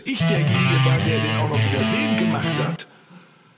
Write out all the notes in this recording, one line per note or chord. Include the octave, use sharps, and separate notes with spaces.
E3
D3
A2
C3
G2
A2
A2
G2
A2
E3
D3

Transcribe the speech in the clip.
ich derjenige war, der den auch noch wieder sehend gemacht hat.